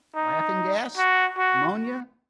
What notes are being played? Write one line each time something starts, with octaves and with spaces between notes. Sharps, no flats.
D#4
F#4
F#4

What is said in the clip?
laughing gas, ammonia,